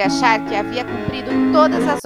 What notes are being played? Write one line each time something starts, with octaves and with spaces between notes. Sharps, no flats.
E3 C#4
A2
G#2
G#2 C4
F3 A#3
B3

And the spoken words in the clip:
achar que havia cumprido todas as